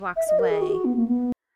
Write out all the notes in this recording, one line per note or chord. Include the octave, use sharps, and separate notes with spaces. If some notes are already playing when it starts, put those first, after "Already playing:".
E5
D#5
A#4
G#4
F#4
G#4
F#4
B3
A#3
B3